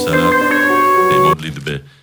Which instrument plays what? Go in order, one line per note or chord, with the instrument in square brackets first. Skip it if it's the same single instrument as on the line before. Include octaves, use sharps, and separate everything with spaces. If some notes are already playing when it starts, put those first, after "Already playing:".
Already playing: [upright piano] B3 D4
[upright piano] D4 [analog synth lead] C5
[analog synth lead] C5
[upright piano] D4
[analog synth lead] C#5
[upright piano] F#4
F#3